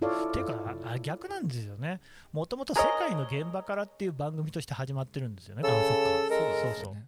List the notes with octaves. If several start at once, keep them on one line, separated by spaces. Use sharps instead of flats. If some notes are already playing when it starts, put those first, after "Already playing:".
E4 F4 A4 C#5 D5 F5
G#4 A#4 C#5 D#5
C#3 A4 E6
G#3 A#4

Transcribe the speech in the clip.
っていうか、あ逆なんですよね。もともと世界の現場からっていう番組として始まってるんですよね、あそっか。そうですよね。そうそう。